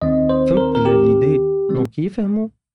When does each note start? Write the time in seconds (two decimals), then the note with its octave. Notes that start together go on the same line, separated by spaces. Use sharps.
0.02 D#2 D#3 C4 D#5
0.29 C5
0.57 A#4
0.75 A#4
0.85 G4
1.69 D#3 G3 C4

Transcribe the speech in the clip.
فهمت l'idée donc يفهموا